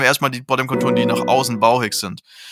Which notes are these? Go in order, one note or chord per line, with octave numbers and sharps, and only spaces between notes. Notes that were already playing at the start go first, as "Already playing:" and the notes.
A#2 F#3 B3 D#4 B4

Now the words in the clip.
wir erstmal die Bottom-Konturen, die nach außen bauchig sind.